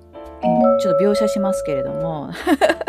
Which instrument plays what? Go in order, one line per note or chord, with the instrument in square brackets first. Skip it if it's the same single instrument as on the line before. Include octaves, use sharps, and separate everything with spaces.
[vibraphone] A#3 D#5 F#5
C#5 E6